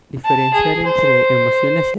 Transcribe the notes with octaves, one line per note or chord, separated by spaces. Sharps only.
A5
G#4
C5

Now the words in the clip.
diferenciar entre emociones y